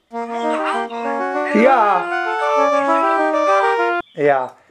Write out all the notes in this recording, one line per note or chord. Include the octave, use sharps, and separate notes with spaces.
A#3
A#3
D#4
G4
A#3
A#3
C#4
F#4
D4
D4
F4
G#4
F4
F#5
A4
D5
C#4
C#4
E4
G4
D#4
D5
G4
A#4
F4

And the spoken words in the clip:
moeten handelen. En ja. Je zult moeten gaan. Ja.